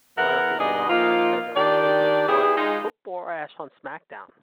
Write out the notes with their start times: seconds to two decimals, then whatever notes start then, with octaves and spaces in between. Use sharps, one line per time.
0.18 E2 B3 E4 A#4 F#5
0.59 G2 B2 D#4 G#4 D5 D#5
0.89 F3 A#3 D#4 F4
1.56 D#3 D4 G4 D5
2.28 B3 E4 G4 G#4
2.57 G#3 D#4 F4